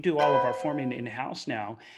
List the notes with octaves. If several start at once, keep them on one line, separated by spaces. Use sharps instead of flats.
B4 C5 E5 F#5 B5